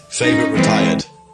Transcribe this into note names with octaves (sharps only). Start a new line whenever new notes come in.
C#4 D#4
E3 G#3 C4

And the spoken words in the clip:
Favorite retired?